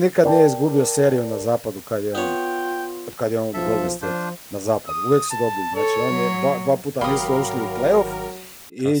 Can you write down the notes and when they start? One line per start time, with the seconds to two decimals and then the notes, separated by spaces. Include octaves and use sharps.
0.23 A#4 D5 G5 A5
2.15 B3 F4 C#5 G5
3.54 B1 F3 A4 E5
4.02 F3 D4 F4 C5
4.87 D#6
5.31 A5
5.75 A4 C#5
6.12 F#3
7.01 G#1 F#3 G4 A#4 F5 B5 D#6